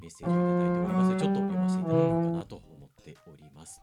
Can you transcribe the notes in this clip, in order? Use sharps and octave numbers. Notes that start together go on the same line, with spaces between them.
F3
F#3
G3
F#3
E3